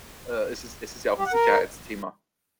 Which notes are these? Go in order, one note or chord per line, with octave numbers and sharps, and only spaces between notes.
G4
F#5
A#4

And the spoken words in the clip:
äh, es, ist, es ist ja auch ein Sicherheitsthema.